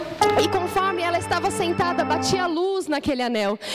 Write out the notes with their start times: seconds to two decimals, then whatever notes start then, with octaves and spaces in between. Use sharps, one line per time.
0.21 G2 G#4 A4 E7
1.79 C4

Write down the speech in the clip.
e conforme ela estava sentada, batia luz naquele anel.